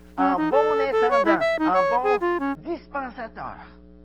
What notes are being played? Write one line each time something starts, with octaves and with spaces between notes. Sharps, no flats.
C#4
D#4
A4
A4
C#5
E4
E5
D#4
C#5
G#4
F4
C#4